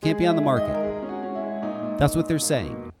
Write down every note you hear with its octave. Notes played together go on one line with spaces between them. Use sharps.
G#3 G#4
G#3
E5
D#3
D#5
G#3
A#4
G#3 G#4
C#4
F#4
C#4
E4
G#3
A#2 D#4
A#2
A#2
A#2
A#3
B2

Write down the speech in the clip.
You can't be on the market. That's what they're saying,